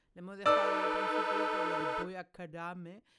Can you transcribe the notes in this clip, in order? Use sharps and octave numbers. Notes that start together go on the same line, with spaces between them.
D#4 A4 B4 D5 E6